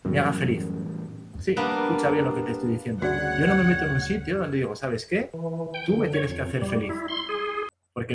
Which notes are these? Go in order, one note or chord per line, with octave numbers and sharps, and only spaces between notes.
F#2 A2 E3 G3
G3 A#3 B3 D4
D2 G2 C#3 F#4 C#5 D5 F#5
E3
G5
D3
C#5
F2
G3
E4
C6
G#4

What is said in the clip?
me haga feliz. Sí, escucha bien lo que te estoy diciendo. Yo no me meto en un sitio donde digo, ¿sabes qué? Tú me tienes que hacer feliz. Porque